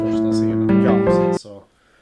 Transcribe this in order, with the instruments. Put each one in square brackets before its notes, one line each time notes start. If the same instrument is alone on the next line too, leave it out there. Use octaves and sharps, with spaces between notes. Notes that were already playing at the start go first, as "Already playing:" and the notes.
Already playing: [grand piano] A2 E4
A2
A2
A2
G3
G3
F3 C5